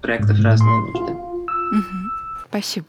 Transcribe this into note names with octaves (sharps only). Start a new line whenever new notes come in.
G#2
A2
C6
F4
E6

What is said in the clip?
проектов разные нужды. Угу. Спасибо